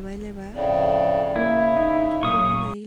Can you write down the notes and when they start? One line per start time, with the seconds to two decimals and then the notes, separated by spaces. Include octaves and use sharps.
0.55 F2 A2 C#3 D5
1.36 C#3 A#3 E4
1.76 D#4 E5
2.23 A#2 F#3 C#6 D#6